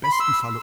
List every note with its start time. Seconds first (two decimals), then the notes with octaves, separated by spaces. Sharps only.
0.04 B5
0.12 C6
0.20 E6